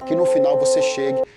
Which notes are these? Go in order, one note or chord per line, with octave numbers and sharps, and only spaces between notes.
C4
A4 C5
C4
A4 C5
C4